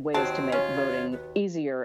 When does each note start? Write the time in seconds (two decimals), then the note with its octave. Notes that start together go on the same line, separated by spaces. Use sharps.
0.14 D#2 C4 F#4 C5 C#5 A5
0.52 C#4 F4
1.12 B4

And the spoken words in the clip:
ways to make voting easier